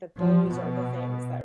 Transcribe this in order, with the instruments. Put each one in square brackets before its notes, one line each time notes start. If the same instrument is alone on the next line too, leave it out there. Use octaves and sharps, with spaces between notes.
[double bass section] F3
B2